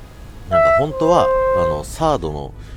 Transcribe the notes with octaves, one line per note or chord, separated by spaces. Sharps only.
E5
C5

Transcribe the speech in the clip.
なんか本当は、あの、サードの